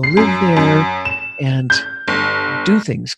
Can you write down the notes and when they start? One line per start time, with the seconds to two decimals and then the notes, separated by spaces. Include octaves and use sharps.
0.03 C7
0.17 F#2
0.56 F#2
1.05 E7
1.70 G6
2.08 G1